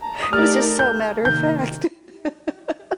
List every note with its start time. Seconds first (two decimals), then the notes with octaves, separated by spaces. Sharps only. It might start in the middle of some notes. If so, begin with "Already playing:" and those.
Already playing: A5 A#5
0.23 D#6
0.32 A3 D#4 G4 A#4 D5 F6
0.79 G6
1.25 C3 D#3 A#3 G6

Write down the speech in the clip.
It was just so matter of fact.